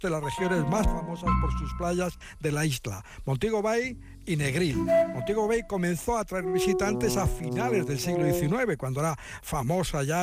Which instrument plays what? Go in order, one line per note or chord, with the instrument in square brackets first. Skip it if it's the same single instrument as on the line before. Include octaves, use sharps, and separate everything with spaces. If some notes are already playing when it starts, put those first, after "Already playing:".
[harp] A#5
F3
A#3
G#2
[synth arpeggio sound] B1 C6 E6 C#7
[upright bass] F#1
E1 A#1
[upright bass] F#3 C#4 [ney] E4
[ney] E5
[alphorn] F#4
B2
B2
F3